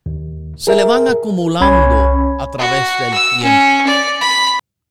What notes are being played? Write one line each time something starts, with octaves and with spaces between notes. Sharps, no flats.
D#2
G#4 A#4 E5
C2 C#4 B5 G#6
F#4
E6
C#4
D5
B5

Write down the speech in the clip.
se le van acumulando a través del tiempo.